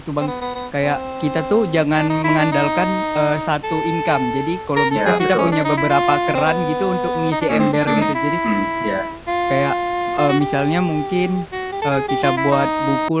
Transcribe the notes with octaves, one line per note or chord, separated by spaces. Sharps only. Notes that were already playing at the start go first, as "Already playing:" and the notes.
C4
B3
B3
B3
C4
D4
D#4
E4
D4
D#4
A4
A#4
A4
G#4
F#4
C#4
D4
D#4
E4
F4
C4
B3
D#4
D4
C#4
C4
D4
D4
D#4
E4
F4
F4
F#4
G4
F#4
G4
A4
G#4
G4
F4
E4
D#4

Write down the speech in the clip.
itu Bang kayak kita tuh jangan mengandalkan uh, satu income. Jadi kalau bisa ya, kita betul. punya beberapa keran gitu untuk mengisi hmm, ember hmm, gitu. Jadi hmm, yeah. kayak uh, misalnya mungkin uh, kita buat buku